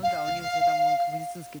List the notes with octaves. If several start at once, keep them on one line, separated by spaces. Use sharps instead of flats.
F5